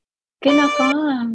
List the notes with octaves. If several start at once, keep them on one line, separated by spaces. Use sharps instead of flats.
D5